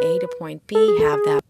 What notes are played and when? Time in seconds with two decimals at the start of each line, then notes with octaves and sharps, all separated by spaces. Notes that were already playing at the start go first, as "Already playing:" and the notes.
Already playing: B4
0.75 A4
0.88 G#4
1.00 A4
1.13 G#4